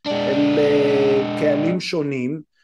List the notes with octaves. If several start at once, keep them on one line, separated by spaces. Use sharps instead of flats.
G#3 D4